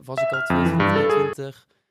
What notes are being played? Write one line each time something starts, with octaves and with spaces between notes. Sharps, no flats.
E5
F6
F2
E3
G2
A4
G#4